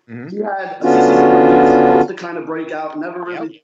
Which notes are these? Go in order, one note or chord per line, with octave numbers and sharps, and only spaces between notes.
D3 B3 C#4 D4 F4 F#4